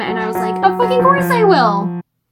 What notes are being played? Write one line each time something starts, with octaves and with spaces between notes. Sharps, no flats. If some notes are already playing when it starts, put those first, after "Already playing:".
F#3
F#3
F#3
F#3
F3
F3